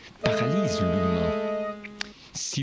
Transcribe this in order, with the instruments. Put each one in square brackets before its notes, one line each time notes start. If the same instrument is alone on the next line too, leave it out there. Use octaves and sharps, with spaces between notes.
[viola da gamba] G#3 [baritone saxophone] A3 [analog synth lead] D#5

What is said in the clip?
paralyse l'humain. Si